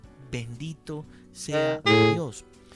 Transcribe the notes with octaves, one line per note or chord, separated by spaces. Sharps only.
D#3
A2 G#4